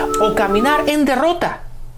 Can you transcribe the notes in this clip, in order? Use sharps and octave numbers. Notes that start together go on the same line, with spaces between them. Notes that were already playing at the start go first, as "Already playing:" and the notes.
Already playing: D4 F#4 A4
E6
D4 F#4 A4 E6
D#6
D6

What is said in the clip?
o caminar en derrota.